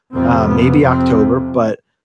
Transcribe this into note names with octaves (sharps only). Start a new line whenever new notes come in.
F2 C3 C4
B3
F2 C3 C4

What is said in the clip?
uh, maybe October, but